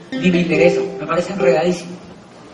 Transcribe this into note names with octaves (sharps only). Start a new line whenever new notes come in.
C4
E4
G4
G4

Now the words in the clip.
ni me interesa, me parece enredadísimo.